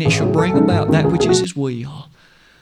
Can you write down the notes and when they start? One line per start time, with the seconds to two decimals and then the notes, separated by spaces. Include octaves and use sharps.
0.05 A1 G#4
0.21 A2 F#3
0.37 E2 A4
0.54 C#3 G#3 D#4
0.71 G#1
0.88 F#2 D#3 G#3
1.03 C#2 G#4
1.20 B2 A3 G#4
1.29 F#4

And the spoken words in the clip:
it shall bring about that which is His will.